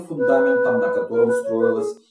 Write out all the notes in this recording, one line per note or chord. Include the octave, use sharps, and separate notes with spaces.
B4
A#4
B4
C#5
B4
G#4